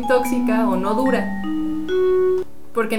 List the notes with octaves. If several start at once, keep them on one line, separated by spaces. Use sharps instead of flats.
G#5
B3
A5
G3
D#4
F#4